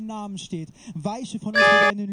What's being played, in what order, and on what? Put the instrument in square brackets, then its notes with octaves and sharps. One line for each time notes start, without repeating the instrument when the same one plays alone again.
[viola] G#4 D5 [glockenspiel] G#6 A6 D#7